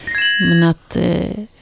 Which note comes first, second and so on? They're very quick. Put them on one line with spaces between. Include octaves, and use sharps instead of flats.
A#6 C7 G#6 E7 F#7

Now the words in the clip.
men att, eh,